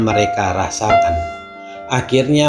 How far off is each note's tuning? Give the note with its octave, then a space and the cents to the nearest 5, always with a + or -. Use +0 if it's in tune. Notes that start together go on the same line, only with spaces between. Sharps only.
F5 +0
F5 -35